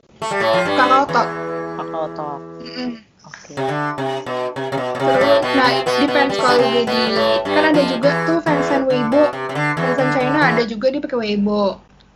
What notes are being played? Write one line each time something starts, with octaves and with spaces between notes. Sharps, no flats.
A3
G3
A2 A3
F3
G2 G3
E2 E3
C3
D3
C3
B2
C3
C3
B2
B2
C3
G3
A2 A3
B2 B3
C3 C4
B2 B3
B2 B3
G3
A3
G2 G3
C3 C4
B2 B3
G3
A2 A3
G2 G3
F2 F3
E2 E3
E2 E3
D3
B2
C3
C3
D3
E2 E3
D3
D3
E2 E3